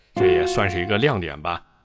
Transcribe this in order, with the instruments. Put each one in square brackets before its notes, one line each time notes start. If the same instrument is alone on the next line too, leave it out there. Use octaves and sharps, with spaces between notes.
[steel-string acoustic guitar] F4 F#4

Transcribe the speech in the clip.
这也算是一个亮点吧。